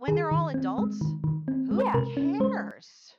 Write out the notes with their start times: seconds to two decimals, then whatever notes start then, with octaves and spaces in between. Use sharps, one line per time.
0.08 D#3 G#4
0.31 D#3
0.54 C4
0.78 G#3
1.01 D#3
1.24 D#3
1.48 C4
1.71 G#3
1.94 C3 A#4
2.17 C#4
2.40 G#3 C5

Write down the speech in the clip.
when they're all adults, who Yeah. cares?